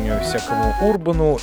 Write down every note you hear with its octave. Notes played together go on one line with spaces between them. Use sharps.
E5
F#4
F#5
C#4 G#5
F#4